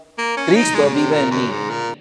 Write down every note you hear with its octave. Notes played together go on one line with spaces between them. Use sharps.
A#3
C#4
D#4
G#3
C#3
C3
A#2
F#2
G#2
A#2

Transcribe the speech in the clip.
Cristo vive en mí.